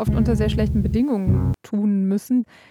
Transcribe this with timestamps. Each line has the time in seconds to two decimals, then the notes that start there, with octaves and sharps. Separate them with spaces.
0.07 E1 C#2 G#3
1.27 B1 F#2 C3